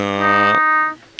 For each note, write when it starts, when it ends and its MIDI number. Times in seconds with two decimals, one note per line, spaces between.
0.20 0.88 63